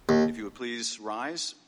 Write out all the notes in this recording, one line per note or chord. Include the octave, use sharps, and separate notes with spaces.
D#2